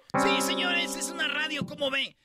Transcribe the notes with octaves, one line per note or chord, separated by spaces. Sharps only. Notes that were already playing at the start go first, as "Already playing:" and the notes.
G3 C4 C#4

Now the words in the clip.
Sí, señores, es una radio, ¿cómo ve?